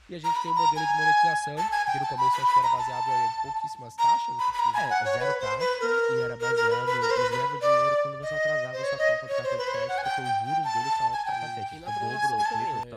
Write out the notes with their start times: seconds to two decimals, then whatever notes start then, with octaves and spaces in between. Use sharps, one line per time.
0.24 A#5
0.36 B5
0.56 A#5
0.76 G#5
1.58 A5
1.72 G#5
1.87 G5
2.03 A5
2.18 B5
2.33 B5
2.48 B5
2.63 A#5
2.78 A5
3.99 A#5
4.39 B5
4.54 B5
4.59 A#5
4.74 G#5
4.90 F#5
5.05 C#5
5.20 B4
5.40 C5
5.60 B4
5.80 A#4
6.40 A#4
6.56 A#4
6.71 B4
6.86 B4
7.01 A#4
7.11 C5
7.17 B4
7.31 B4
7.62 D5
8.23 D#5
8.73 C5
8.83 C#5
8.99 D#5
9.28 C#5
9.44 C5
9.58 B4
9.67 C5
9.74 C#5
9.88 F#5
9.98 G#5
10.04 G5
10.25 G5
10.44 G5
10.64 A5
11.13 G#5
11.25 G5
11.86 G#5
12.38 G#5
12.46 A5